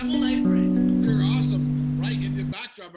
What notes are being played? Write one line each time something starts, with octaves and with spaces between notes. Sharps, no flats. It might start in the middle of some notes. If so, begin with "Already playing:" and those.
Already playing: B3
D4
F#3
B3
D3